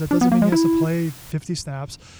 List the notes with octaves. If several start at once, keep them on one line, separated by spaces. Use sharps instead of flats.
D4
B3
A#3
G#3
E4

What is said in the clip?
That doesn't mean he has to play 50 snaps.